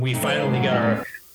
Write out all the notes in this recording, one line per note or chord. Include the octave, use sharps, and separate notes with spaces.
F2 A3 D#4
B4 C5 E5 F5
G2 D#3 G3 G#3 D4 D#5
D3 F#3 F#4
F#2 A2 C3 D5 D#5 G#5
G#3 B3 C#4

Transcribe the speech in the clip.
we finally got our,